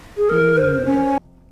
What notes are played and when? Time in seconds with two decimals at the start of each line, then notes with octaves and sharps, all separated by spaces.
0.17 G#4
0.29 A#4
0.58 C5
0.86 C#4